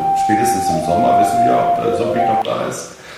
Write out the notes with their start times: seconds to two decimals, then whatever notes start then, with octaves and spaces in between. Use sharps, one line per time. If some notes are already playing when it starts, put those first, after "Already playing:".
Already playing: G5
0.70 D#5
0.81 F5
1.22 G5
1.28 F5
1.82 A#4
1.92 C5
2.01 D#5
2.10 F5
2.19 G5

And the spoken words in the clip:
spätestens im Sommer wissen wir, ob der Subik noch da ist.